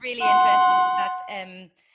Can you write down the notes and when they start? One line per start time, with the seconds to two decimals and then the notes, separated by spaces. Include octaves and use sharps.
0.22 F#5 C6